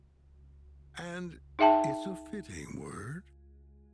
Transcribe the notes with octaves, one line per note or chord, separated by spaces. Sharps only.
D#4 G#4 E5 G5 A5